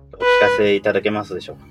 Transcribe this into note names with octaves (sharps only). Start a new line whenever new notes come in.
B4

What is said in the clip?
お聞かせいただけますでしょうか？